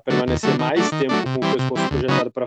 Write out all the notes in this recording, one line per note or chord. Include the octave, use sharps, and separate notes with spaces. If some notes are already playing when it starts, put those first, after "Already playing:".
D3 F#3 A3
D#2
D3 F#3 A3
D#3
F#3 A3 D4
D#3
F#3 A3 D4
C3
E3 G3 C4
C3
E3 G3 C4
D2
C#3 F#3 B3 D#4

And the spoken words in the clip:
permanecer mais tempo com o pescoço projetado para